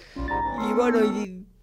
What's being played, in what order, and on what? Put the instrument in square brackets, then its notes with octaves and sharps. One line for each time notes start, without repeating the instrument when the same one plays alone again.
[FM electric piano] A#1 C#4 [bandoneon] G3 F4
[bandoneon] G#2 G3 [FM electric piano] A#5 A6
[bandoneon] A2 E3
[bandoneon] D#3 C#4 A4 [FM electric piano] B3 C6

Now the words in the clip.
Y bueno, y